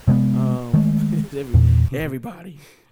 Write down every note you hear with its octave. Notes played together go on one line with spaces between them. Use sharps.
C3 G#3 A3 B3
D#3 G#3 A3
E2 A#2